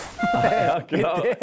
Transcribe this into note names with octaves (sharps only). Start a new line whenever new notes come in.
F5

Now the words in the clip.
ah, ja, genau.